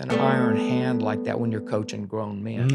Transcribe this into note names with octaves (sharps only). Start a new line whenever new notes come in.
G3 A3 B3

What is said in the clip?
an iron hand like that when you're coaching grown men,